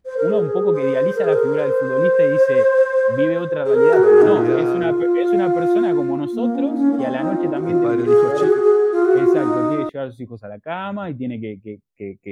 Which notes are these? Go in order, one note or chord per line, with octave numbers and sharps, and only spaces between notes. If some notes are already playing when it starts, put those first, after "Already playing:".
C5
A#4
G#4
C5
A#4
G#4
A#4
C5
G#4
A#4
F#4
G#4
D#4
F4
A#3
C#4
D#4
C#4
A#3
C4
D#4
F4
D#4
F#4
F4
G#4
G#4
F#4
G#4
G#4
F4
F#4
F4
D#4